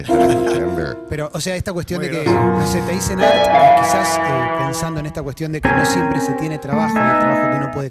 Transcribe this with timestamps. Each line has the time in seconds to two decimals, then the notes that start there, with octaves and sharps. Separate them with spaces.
0.08 C4 E4 F4 A#4
2.26 F#2 B2 F4
3.21 D5 E5 G#5
3.54 E3 F5
5.65 C4 C#4 G4 A#4 G#5
6.73 A3
6.96 B3 D#4 E5 G#5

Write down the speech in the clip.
están escuchando. Pero, o sea, esta cuestión Muy de que, grosso. no sé, te dicen art y quizás eh, pensando en esta cuestión de que no siempre se tiene trabajo y el trabajo que uno puede